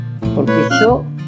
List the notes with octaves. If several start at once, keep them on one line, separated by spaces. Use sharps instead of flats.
A2
A2 A3 B4 C#5
F2 C#4 F5 F6 F#6